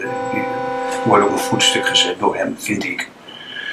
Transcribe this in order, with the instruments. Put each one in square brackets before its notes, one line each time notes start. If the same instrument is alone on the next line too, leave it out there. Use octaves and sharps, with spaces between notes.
[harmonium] C4 B4